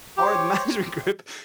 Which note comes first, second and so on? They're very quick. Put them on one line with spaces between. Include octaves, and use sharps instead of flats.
G4 C5 C#5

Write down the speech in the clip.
or the management group.